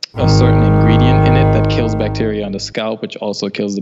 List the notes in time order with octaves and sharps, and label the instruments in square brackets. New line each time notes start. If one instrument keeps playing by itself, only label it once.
[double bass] G#1 D#3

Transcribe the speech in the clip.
a certain ingredient in it that kills bacteria on the scalp, which also kills the